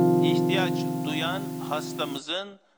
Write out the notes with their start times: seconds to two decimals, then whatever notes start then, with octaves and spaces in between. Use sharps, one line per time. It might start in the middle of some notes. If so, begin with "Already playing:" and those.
Already playing: C3 D#3 F3 F4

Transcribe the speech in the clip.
ihtiyaç duyan hastamızın